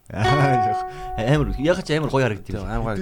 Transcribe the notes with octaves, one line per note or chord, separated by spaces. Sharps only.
F#4 F#5 C#6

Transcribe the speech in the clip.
Амар яг ч амар гоё.